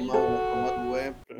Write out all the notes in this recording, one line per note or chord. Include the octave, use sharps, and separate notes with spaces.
F#4 A4